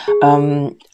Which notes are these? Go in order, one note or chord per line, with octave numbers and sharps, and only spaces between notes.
G#4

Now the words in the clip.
Ähm,